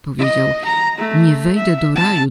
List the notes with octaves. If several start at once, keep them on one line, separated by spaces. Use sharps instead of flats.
D#5
A#5
A3
E5
A5